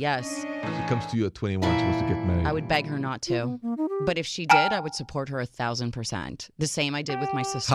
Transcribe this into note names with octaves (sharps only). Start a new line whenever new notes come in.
C#4 D4 D#5
A2 E3 G#4 A#4
A#2 E3 G3 E4 E5 A5
F4
B3
A#3
D#4
G4
G5 G#5 A#5 F6
G4